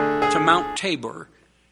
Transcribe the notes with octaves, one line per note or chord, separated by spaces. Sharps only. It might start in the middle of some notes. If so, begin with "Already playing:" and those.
Already playing: D3 A3 D4 G#4
G#4